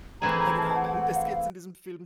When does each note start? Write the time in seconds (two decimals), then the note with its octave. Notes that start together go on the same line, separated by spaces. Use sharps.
0.22 E3 A3 C4 E4 G#4 A#5
0.40 A#5
0.58 A5
0.75 F#5
0.93 F#5
1.15 F5
1.28 F5